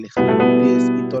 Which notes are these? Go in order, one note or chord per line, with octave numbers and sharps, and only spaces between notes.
B2 G3 B3 E4
A3
B3